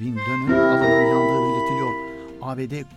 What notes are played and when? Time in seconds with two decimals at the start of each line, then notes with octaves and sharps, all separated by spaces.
0.16 C5
0.47 C4 E4 G4 A#4
0.81 E4 A#4 A#5
1.00 B5